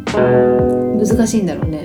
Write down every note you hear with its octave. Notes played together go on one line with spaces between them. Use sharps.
B2 G#3